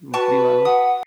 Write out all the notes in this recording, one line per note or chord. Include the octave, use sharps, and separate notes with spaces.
F#4 B4 A5 C#6 F#6
F#5 D#6